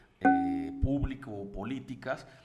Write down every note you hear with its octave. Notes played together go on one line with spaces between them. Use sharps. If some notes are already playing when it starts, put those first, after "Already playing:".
C#4